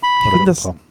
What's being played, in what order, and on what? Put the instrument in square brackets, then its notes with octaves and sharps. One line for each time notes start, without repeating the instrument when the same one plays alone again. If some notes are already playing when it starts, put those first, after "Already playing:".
[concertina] B5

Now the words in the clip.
Ich finde das,